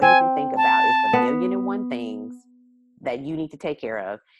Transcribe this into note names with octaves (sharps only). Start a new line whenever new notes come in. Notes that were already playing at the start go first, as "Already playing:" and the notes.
C4 G#5
A5
B3